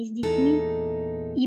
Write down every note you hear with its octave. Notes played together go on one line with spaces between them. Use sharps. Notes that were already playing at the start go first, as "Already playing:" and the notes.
E2 A#2 G#3 D#4 A4